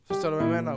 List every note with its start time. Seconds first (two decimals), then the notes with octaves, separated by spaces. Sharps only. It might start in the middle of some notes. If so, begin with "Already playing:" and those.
0.10 G3 G4
0.40 A#2 E4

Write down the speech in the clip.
Förstår du vad jag menar?